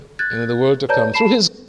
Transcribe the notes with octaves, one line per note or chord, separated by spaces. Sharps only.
F#6 G#6 A6
B4 C#5 D5 A5 A#5 G6
A5 B5 C7 E7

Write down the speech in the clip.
and in the world to come through his